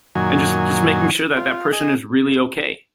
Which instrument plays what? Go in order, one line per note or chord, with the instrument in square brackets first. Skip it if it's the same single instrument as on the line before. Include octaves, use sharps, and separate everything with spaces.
[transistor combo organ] F#2 A#2 D#3 F#3 G#5
F4
G#4 D#5